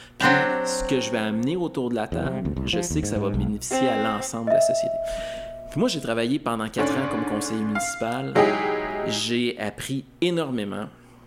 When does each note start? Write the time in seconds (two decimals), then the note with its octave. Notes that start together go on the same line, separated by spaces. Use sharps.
0.20 F#3 C4 D4 G4
2.12 E2
2.26 C3
2.45 D2
2.57 C2
2.73 F3
2.91 D#2
3.03 G#2
3.16 G#2
3.34 B1
3.70 C4
4.47 D#5 E5
6.78 G#2 D3 C#4 D4
7.75 F5
8.35 F#3 G#3 D#4 E4 G4 G#4